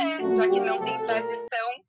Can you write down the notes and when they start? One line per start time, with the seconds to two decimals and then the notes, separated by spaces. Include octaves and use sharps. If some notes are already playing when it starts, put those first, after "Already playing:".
0.19 A#2 F#3 A3 F#4
0.48 D3 G3 A#3 G4
0.77 C3 F#3 A3 A4
1.07 A#2 A3 A#4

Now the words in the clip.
é, já que não tem tradição,